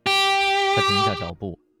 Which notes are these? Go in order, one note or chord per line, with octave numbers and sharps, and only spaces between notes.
G4